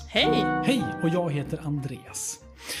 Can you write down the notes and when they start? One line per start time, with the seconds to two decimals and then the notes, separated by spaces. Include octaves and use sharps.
0.22 D#3 F#3 B3 F#4 F#5
0.77 G4 G5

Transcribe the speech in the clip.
Hej! Hej, och jag heter Andreas.